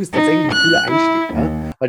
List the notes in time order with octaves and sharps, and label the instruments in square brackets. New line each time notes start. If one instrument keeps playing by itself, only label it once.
[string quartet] D#4
F#6
E4
D#2